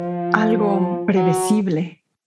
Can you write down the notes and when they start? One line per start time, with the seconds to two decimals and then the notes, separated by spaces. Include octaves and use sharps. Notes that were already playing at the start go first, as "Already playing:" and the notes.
Already playing: F3
1.16 F#3